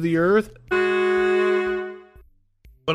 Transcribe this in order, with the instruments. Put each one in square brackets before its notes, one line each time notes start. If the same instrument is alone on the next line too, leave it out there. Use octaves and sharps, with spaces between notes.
[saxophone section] G#3 F#4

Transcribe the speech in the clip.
the earth. But